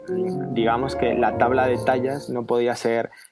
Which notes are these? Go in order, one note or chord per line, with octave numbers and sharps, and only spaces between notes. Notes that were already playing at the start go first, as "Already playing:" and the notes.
Already playing: C5
F#3
C#3
D#2
F3 C#5
F5
D#2 D#5
C#5
A2 A#4
A4
A#1 A#4
C5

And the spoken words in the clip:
digamos que la tabla de tallas no podía ser